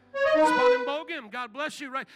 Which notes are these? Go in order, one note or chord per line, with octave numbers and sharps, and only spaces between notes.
C#5
D#5
D#4
B4